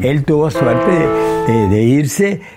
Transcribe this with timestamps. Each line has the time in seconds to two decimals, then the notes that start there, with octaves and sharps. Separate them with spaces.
0.55 E3 C5
1.04 A4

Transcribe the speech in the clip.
Él tuvo suerte de, irse